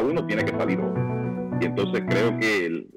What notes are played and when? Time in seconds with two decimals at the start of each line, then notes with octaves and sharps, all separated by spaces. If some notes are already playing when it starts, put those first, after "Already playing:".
Already playing: B3
0.11 E3
0.39 A2 B3
0.54 A3
0.67 F#3 B3
0.82 A3
0.95 B2 B3
1.10 A3
1.23 F#3 B3
1.37 B3
1.52 B2 D4
1.80 F#3
2.07 B2 E4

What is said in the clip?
uno, tiene que salir otro. Y entonces creo que